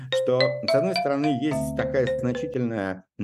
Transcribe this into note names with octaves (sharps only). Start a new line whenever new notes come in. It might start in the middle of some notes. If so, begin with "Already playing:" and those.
Already playing: C3
C5
D5
E5
F5
F5
D2 D3 A3 C4 E5
C5
C5
B4